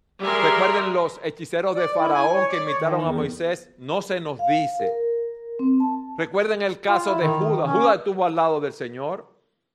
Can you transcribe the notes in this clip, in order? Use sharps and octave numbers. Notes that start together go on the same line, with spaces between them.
G3 G#4 A#4 E5 C6
D5
E4
G#5
C#5
D5
C#5
D#3
E2
F5
A#4
C4
A5
F4
E4
D#3
D#3
C#4